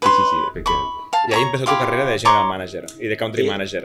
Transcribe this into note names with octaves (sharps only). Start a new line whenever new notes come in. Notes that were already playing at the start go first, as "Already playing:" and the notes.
B4 C#5 C6
B5 C#6
F5 A5
C#5 A#5 C#6
E4 G4 F5 C6
C#5 A#5 C6 D6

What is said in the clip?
Y sí, sí, efectivamente. Y ahí empezó tu carrera de General Manager y de Country Eh, Manager.